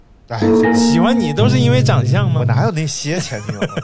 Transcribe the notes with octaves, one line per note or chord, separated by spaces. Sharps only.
A#3 D#4 E4 A4
A#3 A#4 G#5 A#6
A2 C3 G#3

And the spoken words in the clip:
哎，这不不喜欢你都是因为长相吗我？哪有那些前女友？